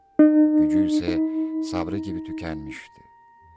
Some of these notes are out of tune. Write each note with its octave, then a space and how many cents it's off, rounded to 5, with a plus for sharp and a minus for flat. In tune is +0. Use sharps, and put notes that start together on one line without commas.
D#4 -35
D#4 +30